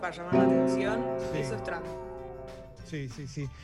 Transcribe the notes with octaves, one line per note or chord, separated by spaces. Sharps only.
C3 F#3 G3 A3 C4